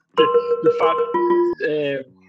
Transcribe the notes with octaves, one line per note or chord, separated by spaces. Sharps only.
A#4 C6
A#4
A#4
A#4
A#4 C6
A#4
F4
F4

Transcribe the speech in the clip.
Porque, de fato, é,